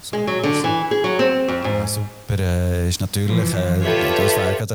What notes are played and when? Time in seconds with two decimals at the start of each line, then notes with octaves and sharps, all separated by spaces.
0.13 G#3
0.27 F#3
0.43 D3
0.64 E3
0.91 G#4
1.04 F#3
1.19 C4
1.48 F2
1.64 G#2
3.24 E3 F3
3.83 F4 G4 A4 B4 C#5 E5